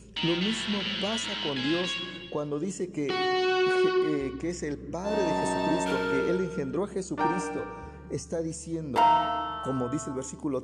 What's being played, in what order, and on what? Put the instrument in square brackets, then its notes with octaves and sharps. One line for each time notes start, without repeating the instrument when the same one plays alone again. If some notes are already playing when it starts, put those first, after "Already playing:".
[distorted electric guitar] D#3
B2 A3
A2
G#2
C5 G#5
C#5
[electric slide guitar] F#4
[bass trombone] F#2 [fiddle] D#4 A5 [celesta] D#5
[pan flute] A#4
[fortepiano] D4 A#4 G5
[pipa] D#3 A3 F5 A#5